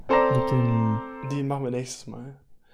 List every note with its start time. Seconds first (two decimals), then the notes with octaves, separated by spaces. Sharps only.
0.09 C4 A4 C5 D5 A#5 A#6